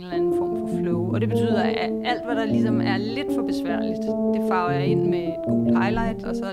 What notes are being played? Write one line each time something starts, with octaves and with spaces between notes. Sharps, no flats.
F4
F4
A3
F3
A2
A2
A#3
A3
A3
E4
E4
C#4
A#2
C#4
C#4
G4
C#4
C#4
A3
A3
A3
A4
A4
C#3
F3
E4
E4
A#2
A#2
G3
G3
A#3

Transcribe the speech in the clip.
eller anden form for flow. Og det betyder, at alt, hvad der ligesom er lidt for besværligt, det farver jeg ind med et gult highlight, og så